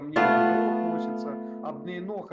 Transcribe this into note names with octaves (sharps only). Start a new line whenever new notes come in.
A3 B3 F4